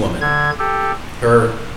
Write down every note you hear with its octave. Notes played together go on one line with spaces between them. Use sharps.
D3 G#6
G4 A4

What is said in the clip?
woman. Her,